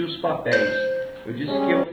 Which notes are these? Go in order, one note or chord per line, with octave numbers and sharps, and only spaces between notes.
C5 G6
G3 G#3 C#4